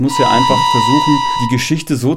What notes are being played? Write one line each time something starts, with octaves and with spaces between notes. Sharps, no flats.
A#5 B5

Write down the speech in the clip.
muss ja einfach okay. versuchen, die Geschichte so